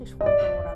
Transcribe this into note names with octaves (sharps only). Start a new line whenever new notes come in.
D#5
D5